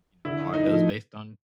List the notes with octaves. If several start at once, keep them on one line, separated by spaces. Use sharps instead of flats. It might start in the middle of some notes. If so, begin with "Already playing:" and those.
D3 E4
D#4
F3 A3